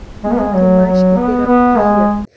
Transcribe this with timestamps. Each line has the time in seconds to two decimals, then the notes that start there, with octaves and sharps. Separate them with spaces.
0.24 G#3
0.32 B3
0.39 G#3
0.54 F#3
0.85 F#3
1.16 B3
1.47 B3
1.78 G#3